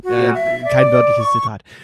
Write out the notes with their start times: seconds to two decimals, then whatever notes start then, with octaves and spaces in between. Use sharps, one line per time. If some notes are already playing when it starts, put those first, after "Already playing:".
0.04 F#4
0.34 E5
0.65 D5
1.19 C#6